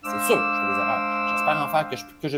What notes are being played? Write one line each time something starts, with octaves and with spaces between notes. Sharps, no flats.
G#3 D4 C5 F5 D6 E6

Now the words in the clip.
c'est sûr que je fais des erreurs. J'espère en faire que je,